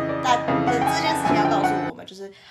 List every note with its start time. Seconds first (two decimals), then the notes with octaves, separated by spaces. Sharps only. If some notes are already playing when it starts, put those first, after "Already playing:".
Already playing: F2 C#3 E3 D#5
0.09 D5
0.29 D#5
0.48 F2 C#3 E3 F5
0.67 F#5
0.81 G5
0.87 G#5
1.06 A5
1.25 F#2 D3 F3 G#5
1.45 G5
1.64 F#5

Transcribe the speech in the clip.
但这件事情要告诉我们，就是